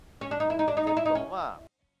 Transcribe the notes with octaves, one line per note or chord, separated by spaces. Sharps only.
C#4
D4
D#4
E4
D#4
D4
D#4
D#4
E4
D#4
C#4